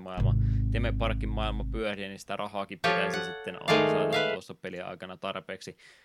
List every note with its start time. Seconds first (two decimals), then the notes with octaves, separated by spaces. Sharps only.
0.18 G#1 C3
2.84 F3 F4 G4 A4 C#5
3.13 F#5
3.68 D#3 G#3 A3 G#4 D5 F5
4.12 B4 E5 F5